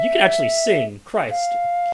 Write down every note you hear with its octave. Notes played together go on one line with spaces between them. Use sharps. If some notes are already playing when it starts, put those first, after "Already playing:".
Already playing: E5
F5